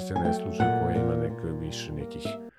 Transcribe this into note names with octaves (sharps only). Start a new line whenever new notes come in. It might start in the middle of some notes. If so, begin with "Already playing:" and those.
Already playing: F#3
G#5
A3 G5
A#2 F#5
A#2
A#2
G3
A#3
E5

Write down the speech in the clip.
se ne služa, koja ima neke više nekih